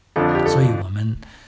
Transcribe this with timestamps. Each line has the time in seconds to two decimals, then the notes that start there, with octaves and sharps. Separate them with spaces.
0.16 F2 D3 F3 D4 A4
0.35 G4
0.46 A4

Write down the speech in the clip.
所以我们